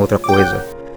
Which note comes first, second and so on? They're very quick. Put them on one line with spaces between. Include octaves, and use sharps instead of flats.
D6 G5 G6 F#5